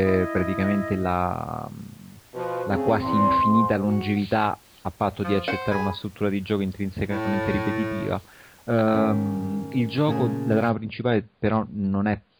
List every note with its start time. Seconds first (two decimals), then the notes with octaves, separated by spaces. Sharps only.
0.04 E4 D#5
2.34 B2 F3 B4
2.70 C#3 A3 C4 G#4
3.01 E2 C6
3.38 G#2
3.86 F#4 F#5
5.24 F3
5.48 C5 F#5
5.71 G#4 B5
7.10 A2
8.92 G#2 D#3 C#4
10.07 A#2 C#3 A3 A#3 G#4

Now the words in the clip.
eh, praticamente la, la quasi infinita longevità a patto di accettare una struttura di gioco intrinsecamente ripetitiva. Ehm, il gioco, la trama principale però non è